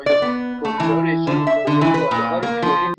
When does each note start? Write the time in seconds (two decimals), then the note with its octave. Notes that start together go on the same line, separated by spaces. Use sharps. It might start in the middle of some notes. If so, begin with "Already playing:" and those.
0.06 D5
0.22 B3
0.65 A3
0.80 E3
1.27 D3
1.47 E5
1.67 D3
1.81 E3
1.94 B4
2.11 A#2
2.43 A#3
2.62 F3